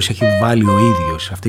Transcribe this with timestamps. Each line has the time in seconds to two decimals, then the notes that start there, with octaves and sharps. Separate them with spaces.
0.21 D#5
0.65 C5